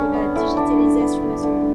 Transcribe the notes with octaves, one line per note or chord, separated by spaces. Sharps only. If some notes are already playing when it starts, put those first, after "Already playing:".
Already playing: D3 G3 C#4
B3
D3 E4
D3 D4
G3
B3
D3
D3